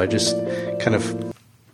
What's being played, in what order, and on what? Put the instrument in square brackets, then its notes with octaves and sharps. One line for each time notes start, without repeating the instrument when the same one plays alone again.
[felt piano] A2 F3 A#3 D5
D5
C5
D5
A2 F3 A#3